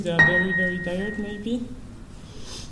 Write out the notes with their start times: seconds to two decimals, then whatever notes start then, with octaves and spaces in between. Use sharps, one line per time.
0.19 A#6